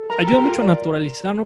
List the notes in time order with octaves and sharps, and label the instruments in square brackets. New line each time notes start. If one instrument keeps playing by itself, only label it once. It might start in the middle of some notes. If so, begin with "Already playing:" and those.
Already playing: [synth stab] A4
[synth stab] A#4 [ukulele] A#5
[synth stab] A4
[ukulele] G4 [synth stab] A#4
[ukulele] F4 [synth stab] A#4
[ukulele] D5